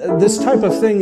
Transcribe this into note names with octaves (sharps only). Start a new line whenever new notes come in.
E4 G4 A#4
A3
C#4 E4
A3
C#4 E4 G#4 B4